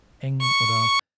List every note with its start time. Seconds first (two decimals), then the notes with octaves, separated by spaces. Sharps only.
0.41 C#6